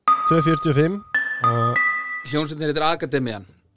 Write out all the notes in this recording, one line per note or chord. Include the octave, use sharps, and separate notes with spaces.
D#6
A6
D#6
B6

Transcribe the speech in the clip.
245 Og hljómsveitin heitir Akademian